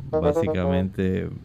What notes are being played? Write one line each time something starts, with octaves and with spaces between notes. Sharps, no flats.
D#3
D3
E3
D#3
C#3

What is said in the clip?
básicamente